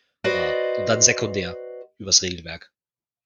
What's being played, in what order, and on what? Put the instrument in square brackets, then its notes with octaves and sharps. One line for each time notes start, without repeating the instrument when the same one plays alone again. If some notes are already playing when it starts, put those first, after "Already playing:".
[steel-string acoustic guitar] F#4 B4 C5 D5 D#5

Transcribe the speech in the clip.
Äh, und dann sekundär übers Regelwerk.